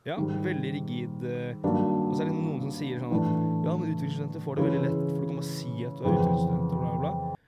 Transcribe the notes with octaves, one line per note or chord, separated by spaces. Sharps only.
G#2 D#3 G3
G2 D#3 F#3 A#3 D4
A2 E3 A3 D4
C#3 E3 G#3 C#4 E4
F2 C#3 E3 G#3 B3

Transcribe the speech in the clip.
Ja, veldig rigid. eh, og så er det noen som sier sånn at Ja, men utviklingsstudenter får det veldig lett, for du kan bare si at du er utviklingsstudent, og bla, bla, bla.